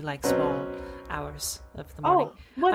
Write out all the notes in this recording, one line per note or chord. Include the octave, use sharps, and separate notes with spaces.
B2 F#3 C4 C#4 B4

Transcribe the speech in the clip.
like small hours of the morning. Oh, well,